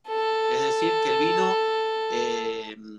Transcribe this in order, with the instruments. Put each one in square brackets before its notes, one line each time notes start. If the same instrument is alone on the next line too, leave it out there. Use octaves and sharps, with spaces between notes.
[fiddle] A4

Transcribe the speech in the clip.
Es decir, que el vino eh,